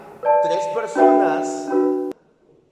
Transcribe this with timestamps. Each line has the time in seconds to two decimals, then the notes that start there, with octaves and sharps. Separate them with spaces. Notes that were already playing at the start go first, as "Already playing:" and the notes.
0.23 B4 D5 A5
0.95 D4 F#4 B4 E5 G5
1.68 D4 F#4 B4